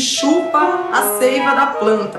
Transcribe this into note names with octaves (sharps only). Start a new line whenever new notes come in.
E5
F4 F#4
G#3
G#5 B5
A#4 D#5